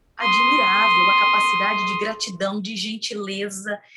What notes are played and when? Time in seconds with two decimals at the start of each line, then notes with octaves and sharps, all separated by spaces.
0.21 C6 D#6